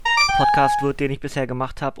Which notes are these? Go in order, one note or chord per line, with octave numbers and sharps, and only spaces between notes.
A#5
D6
G5
G#5